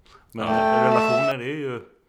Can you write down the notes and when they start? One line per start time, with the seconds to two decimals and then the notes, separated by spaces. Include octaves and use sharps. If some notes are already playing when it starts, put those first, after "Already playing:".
0.48 A3 G5
0.94 E5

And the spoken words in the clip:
Men Ja. relationer är ju